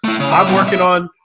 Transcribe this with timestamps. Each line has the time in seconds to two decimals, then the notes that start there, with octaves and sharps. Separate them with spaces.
0.04 A3 E4
0.20 C#3
0.33 E5
0.47 B2 G3
0.68 E5